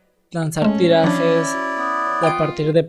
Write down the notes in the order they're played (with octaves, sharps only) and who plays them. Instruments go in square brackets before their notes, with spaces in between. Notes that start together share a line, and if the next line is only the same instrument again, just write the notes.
[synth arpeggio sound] G#3 A3 [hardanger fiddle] C#4
[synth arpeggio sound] F3 D4 [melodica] E4 D5
[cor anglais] B3
[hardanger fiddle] F4 [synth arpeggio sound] G5 D7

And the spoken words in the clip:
lanzar tirajes a partir de